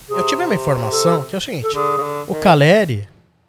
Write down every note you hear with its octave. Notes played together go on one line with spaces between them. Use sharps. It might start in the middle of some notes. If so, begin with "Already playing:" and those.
C3 G#4
A4
A4
D3 G#4
C#3
D3
D#3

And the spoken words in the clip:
Eu tive uma informação que é o seguinte: o Caleri